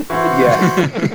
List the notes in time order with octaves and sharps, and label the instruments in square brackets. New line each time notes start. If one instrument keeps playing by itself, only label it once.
[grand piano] E3 [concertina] F#4 C5 F#5